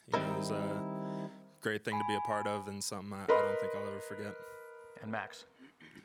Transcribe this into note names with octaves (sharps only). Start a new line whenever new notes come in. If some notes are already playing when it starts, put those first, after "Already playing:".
D#3 G3 C4 D#4 E4 A#4
G#5 B5
A#4 B4 D#5 B5 C6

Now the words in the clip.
You know, it was a great thing to be a part of and something I, I don't think I'll ever forget. And Max.